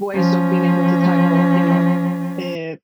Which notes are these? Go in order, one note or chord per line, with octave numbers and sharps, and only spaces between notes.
F3 C#4